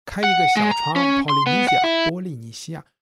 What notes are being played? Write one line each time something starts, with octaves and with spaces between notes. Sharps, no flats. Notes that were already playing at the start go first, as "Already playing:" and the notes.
F#5
G#3
A#5
C#4
C6
B3
F#5
E4